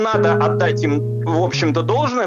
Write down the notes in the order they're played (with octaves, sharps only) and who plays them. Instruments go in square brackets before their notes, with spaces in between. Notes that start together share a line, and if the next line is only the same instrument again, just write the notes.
[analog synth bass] A#2 [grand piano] G#3
[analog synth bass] C#3
A#2